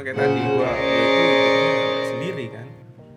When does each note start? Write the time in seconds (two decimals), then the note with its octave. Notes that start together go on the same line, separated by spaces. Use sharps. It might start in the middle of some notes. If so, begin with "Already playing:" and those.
0.13 A#2 C#3 C5 F#5
0.63 C#4 G#4 A#4 C5 D5 D#5